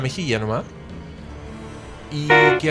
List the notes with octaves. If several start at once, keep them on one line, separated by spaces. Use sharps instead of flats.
D4 F4 F#4 A#4